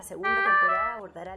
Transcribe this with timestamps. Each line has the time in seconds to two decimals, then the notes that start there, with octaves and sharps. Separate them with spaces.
0.24 G4
0.46 D5
0.68 E5